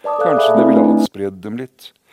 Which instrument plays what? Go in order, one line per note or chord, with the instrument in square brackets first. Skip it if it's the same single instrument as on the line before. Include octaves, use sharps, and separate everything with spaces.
[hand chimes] B4 D5 A5 D6 D#6
A4 D5 F5 F#6
G#4 E5 G#5 B5
A3 C4 D4 E4 B4
D#4 G#5